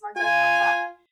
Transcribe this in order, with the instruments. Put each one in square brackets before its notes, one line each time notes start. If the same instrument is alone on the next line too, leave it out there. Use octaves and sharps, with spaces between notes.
[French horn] F4 [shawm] G#5